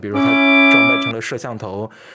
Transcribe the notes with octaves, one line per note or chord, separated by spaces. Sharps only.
C#4 E4 D6